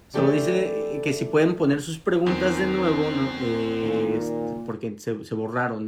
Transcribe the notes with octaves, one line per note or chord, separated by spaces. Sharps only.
E3 A3 D4 G4 A4 D5
E2 D#3 C4
A#2 D#3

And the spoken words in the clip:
So, dice que si pueden poner sus preguntas de nuevo, ¿no? Eh, porque se, se borraron.